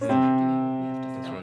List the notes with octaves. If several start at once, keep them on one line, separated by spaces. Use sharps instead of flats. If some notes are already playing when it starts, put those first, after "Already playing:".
C#4
C3 C4